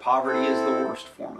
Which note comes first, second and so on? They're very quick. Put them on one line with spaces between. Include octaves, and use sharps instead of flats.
C4 A4 E4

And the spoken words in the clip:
poverty is the worst form